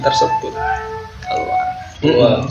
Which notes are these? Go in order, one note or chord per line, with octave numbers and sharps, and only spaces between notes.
A5
A4
F#5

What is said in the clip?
tersebut? keluar.